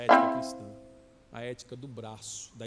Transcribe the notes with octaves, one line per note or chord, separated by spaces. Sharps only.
C4 E4 F5